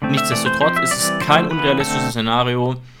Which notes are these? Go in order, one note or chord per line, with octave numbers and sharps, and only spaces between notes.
D3 A3 C4
E5
E3 A3 C4 D5
C5
F3 C4 C5
E5
E3 G3 C4 D5
D3 F3 A3 C5
E3 B3 B4
D3 A3 C4 A4